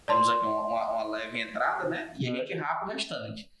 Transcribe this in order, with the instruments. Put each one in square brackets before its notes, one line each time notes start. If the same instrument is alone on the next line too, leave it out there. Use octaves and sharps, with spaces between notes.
[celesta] D5 A5 C6